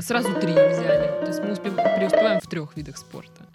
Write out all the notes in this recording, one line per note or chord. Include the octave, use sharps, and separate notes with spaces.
F3
B4
D#4
F3 C#5
A#3
D5
F3
D#4
F3
A#3
F5
G3 E5
D#4
D#5
E5